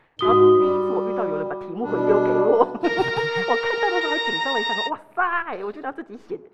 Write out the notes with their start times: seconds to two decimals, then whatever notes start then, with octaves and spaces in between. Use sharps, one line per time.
0.19 G#2 F#4 D#6 G7
0.57 G3
1.82 B2 G3 D4
2.84 A#4
4.01 A#5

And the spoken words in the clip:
然后第一次我遇到有人把题目回丢给我，我看到的时候还紧张了一下，说哇塞，我就要自己写